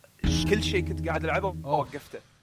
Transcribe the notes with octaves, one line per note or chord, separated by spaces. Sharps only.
E2 D#3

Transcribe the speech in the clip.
كل شيء كنت قاعد ألعبه. وقفته